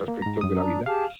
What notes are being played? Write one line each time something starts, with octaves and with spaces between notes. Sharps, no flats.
A#3
G#2 A#5
F#2 D#6
D4 D5 A#5
G4 G#4 F5 A5